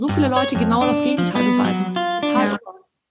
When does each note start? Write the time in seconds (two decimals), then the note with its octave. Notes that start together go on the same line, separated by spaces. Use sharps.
0.09 G2
0.36 C#5
0.55 F2
0.81 D4
1.18 F3
1.35 B3
1.65 F#3
1.96 F4
2.23 D4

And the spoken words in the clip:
so viele Leute, die genau das Gegenteil beweisen. Das ist total ja.